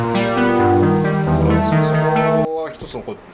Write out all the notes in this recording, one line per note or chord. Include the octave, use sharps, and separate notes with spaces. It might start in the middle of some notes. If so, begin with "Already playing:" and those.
Already playing: A#2
G3
B3
G2
D#3
G3
E2
A3
D#3
D#3
A3